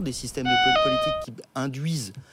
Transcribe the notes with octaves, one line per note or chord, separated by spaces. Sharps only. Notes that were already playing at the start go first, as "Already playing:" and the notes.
F#5
D#5